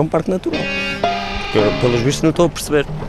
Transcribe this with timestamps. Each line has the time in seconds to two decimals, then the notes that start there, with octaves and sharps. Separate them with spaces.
0.54 G3 C#4
1.04 G4 G#4 F5
1.59 D2 G#3 C#4